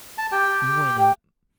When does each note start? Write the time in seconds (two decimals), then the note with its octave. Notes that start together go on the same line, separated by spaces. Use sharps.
0.18 A5
0.32 G4 G5
0.99 G5